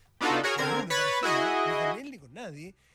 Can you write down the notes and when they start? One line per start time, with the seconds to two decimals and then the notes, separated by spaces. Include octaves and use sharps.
0.21 B3 D4 D#4 F4 F#4 A4
0.43 F#4 G#4 A#4 C#5
0.58 D3 C4 A#4 G#6
0.90 B4 C#5 B5 A6 B6
1.23 E4 F#4 G#4 D#5